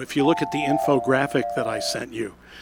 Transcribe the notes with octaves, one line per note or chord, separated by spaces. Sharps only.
G5
F5 A5
G5
F5
E5 G5
D5 F5
D5 F5
E5
D5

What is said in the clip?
If you look at the infographic that I sent you,